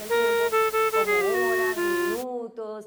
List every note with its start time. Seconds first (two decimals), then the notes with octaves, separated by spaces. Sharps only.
0.09 A#4
0.52 A4
0.72 A4
0.92 A4
1.06 G#4
1.21 G4
1.34 F#4
1.76 F4